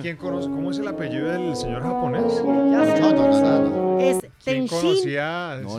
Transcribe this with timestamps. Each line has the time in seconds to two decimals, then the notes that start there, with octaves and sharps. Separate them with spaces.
0.21 F#2 C#3 C#4
0.85 F2 D#3 D#4
1.16 B3
1.48 F2 D#3
1.80 B3
2.12 F2 C#3 A#3
2.44 C#4
2.75 G#2 D#3 D#4
3.07 C#4
3.38 G#2 D#3
3.71 F#3